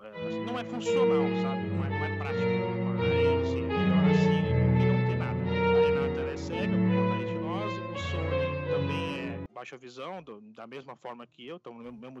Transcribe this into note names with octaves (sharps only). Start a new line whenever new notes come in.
A2 E3 B4
A2 F#3 A#4
G#4
G2 E3
A4
A#2 F#3 A#4
F2 C3 E3 A#4
G2 D#3 F#3 G#4
A4
E2 B2 F#3
A4
F2 D3 F#3
A#4
E2 C#3 F#3
A2 F#3 A4
B4
A2 F3
C5
F2 D3 F3 C#5
C5
F#2 C#3 E3 B4